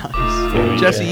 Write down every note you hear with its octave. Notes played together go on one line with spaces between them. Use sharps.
E1 A3 D#4 F4 D6
A#2